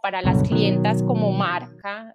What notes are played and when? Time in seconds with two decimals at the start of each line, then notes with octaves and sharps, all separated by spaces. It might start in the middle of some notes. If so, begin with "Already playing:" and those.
0.24 C#2 G2 B2 D3 F#3
0.51 B2 D#3 F#3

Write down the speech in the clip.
para las clientas como marca,